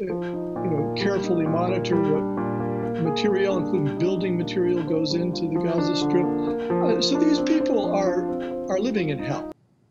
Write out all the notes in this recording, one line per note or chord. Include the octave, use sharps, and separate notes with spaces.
F3
D#4
A#2
A#3
G3
D#4
A#2
A#3
G3
D4
A#2
A#3
A#3
G#4
G3
D4
G3
D#4
A#2
A#3
D4
C5
G3
F4
F3
D4
D3
A#3
A#3
F3
F3
D4
C4
C5
F3
F4
C4
C5
G3
F4
D#4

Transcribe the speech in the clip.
you know, carefully monitor what material, including building material, goes into the Gaza Strip. so these people are are living in hell.